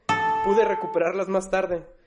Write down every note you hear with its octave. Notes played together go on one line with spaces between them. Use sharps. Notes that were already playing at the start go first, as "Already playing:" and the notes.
A4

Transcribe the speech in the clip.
Pude recuperarlas más tarde,